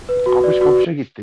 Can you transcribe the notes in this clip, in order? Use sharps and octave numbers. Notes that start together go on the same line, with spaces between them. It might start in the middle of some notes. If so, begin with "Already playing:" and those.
B4
F#4
D5
F#4